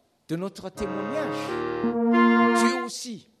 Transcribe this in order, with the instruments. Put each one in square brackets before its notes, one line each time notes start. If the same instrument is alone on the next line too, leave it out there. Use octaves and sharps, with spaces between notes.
[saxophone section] G#2 C#3 D#4
D#2 A#2 G4
[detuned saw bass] A#3
[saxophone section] F4